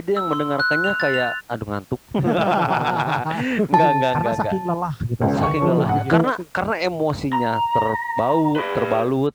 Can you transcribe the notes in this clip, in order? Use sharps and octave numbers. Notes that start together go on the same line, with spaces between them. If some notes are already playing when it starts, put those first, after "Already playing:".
E6
C6
F#6
F7
A6
F7
A5
C#2
C#6
F3
F#5
E3
A#5
B4 D5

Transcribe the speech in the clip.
aja yang mendengarkannya kayak aduh ngantuk. enggak enggak Karena enggak. enggak. saking lelah gitu. Saking lelah. lelahnya. Gitu. Karena karena emosinya terbaut, terbalut